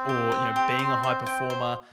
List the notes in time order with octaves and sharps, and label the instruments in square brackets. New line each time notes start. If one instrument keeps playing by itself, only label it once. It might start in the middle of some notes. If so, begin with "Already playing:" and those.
Already playing: [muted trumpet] C4
[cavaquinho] G4
C5
G4
C6
C5
G5
C5